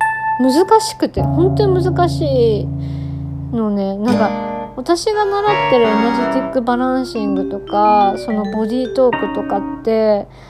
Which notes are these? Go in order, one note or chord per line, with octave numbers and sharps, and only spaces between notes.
A5
E2 C#3
G#3 A#3 D4
B4 F5 G#5
D3 A#4 C#5 E5 A#5
G3 C#4 G#4 A#4 F#5
E3
F4
C#4
G4
E4
B3
F#4
D5
G3
A4
G4
C#4 D#4 A#5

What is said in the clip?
難しくて本当に難しいのね。なんか私が習ってるエナジティックバランシングとかそのボディートークとかって